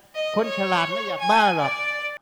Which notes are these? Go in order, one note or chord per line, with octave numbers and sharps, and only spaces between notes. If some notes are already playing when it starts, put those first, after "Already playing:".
D#5
C#5
G#5
D5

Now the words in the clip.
คนฉลาดไม่อยากบ้าหรอก